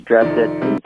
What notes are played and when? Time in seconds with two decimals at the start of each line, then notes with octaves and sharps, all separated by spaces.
0.21 F2 C3 D#3 D5
0.62 C3 G3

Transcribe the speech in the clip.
dress it and